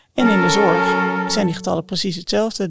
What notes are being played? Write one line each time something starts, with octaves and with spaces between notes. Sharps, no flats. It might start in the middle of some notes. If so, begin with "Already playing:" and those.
F#3 C#4 A4 A#4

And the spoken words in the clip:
En in de zorg zijn die getallen precies hetzelfde.